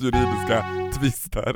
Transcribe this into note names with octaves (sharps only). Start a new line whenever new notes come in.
F#2 C#3 F#4 G#5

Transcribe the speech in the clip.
juridiska tvister.